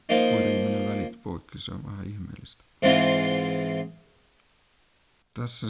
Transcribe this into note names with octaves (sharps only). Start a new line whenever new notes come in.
F3 A#3 D#4
G#2 E3 G#3 C4 F4